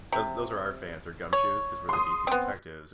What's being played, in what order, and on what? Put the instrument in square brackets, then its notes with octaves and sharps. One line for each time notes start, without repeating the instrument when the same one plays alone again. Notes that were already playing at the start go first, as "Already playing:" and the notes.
[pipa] C3
C#5
[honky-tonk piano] C6 D#6
[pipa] B3 C4